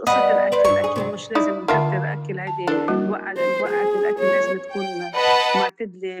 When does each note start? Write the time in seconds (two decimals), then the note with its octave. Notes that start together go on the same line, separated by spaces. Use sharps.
0.07 G3 B3 D#5 F#5 B5
0.52 B4 C5 D5
0.65 G2 F#3 C#6
0.84 G#4
0.96 C3 F#3 G3
1.35 D#4 E4 D5
1.68 D3 A#3 F4 E5 F#5 A5
2.47 A5
2.67 D4 E4 A4 A#4 D5
2.88 G3 A#3 F#4
3.38 C5
3.68 G#4
4.19 C#5
4.71 G5
5.14 B4 D#5 F#5 A5 B5